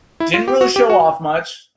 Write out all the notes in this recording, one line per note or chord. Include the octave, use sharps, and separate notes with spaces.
E4
F4
G4
F#4
G4
F#4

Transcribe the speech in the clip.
Didn't really show off much.